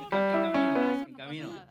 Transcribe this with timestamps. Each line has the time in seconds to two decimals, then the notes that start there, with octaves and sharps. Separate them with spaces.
0.12 G3
0.34 E4
0.54 C#4
0.75 B3